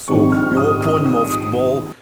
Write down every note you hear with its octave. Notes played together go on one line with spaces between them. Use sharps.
A#1 G#2 D#3 G3 C4 C#6
F6
D#6
D#6
D#6